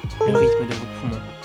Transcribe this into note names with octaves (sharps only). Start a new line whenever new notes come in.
A4
G#3
A#4